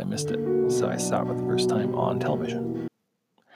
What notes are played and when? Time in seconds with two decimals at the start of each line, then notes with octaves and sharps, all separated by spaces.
0.14 D3
0.30 A#3
0.46 F#4
0.64 B2
0.80 F#3
0.96 D4
1.12 B2
1.30 F#3
1.47 B2
1.63 B2
1.80 G3
1.96 B2
2.13 B2
2.29 A#3
2.46 B2
2.63 E3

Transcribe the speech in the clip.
I missed it. So I saw it for the first time on television.